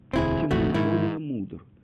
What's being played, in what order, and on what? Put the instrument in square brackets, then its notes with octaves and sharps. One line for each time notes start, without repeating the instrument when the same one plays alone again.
[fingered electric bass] E1 D2 [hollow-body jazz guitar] C4 E4 G#4
[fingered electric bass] F1 A#1 F2 [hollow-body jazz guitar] A3 F#4
[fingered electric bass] G#2 [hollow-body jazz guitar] D#3 E4